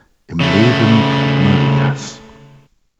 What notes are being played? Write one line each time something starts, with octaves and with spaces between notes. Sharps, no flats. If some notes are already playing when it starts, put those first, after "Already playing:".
C#3 A3